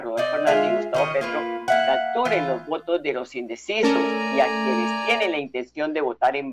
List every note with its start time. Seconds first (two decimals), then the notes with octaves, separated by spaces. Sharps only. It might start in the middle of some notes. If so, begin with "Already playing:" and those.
0.17 C4 D#4 D5
0.47 G#3 F4 E5 F5
0.94 D#3 C#4 D#5
1.21 A#3 F4 B4
1.68 A#3 E5 F#5
2.25 E3 F4
3.83 A3 C#4 A4 A#4 D5 G#5 A#5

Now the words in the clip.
Rodolfo Hernández y Gustavo Petro, capturen los votos de los indecisos y a quienes tienen la intención de votar en